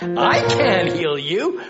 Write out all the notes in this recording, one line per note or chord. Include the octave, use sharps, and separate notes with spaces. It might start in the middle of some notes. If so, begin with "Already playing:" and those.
F3
F3
C#5
A#2
A#4
A#2
C5
F3 C#5
F3